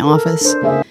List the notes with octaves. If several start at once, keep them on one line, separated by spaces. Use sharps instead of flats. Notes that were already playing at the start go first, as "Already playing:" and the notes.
A4 A#4
D4 C5
C#3 A#3 G#4 E5